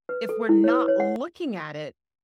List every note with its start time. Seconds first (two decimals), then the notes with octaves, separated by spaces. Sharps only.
0.09 B4
0.29 A4
0.49 E4
0.64 C#5
0.69 B4
0.88 C#5
1.00 F#5